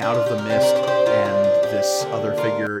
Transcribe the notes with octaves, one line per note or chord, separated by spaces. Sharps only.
D4
F4
G4
A#4
C3 A#3 D4 G4 C5
A#4 D5
G4 C5
D5
G4 C5
F4 A#4
F3 C4 D4
D4
D4 G4
D3 A#3 D4
F4 A#4